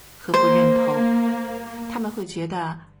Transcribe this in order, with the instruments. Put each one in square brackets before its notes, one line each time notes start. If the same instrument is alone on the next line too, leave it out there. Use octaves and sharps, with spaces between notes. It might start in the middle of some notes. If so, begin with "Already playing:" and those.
[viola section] A#3 [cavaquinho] C5